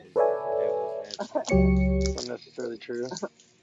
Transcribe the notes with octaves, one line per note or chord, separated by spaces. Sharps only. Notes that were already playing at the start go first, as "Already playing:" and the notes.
A4 B4 C#5 D5 E5 G#5
C#2 F#3 G4 C#5 C#7